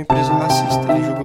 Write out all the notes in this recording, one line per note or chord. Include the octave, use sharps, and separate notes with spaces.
C3 A5
D#3
C3 G5
C3
D#3 E5